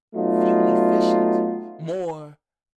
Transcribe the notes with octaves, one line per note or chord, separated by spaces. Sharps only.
F#3 A3 B3 D#4 F4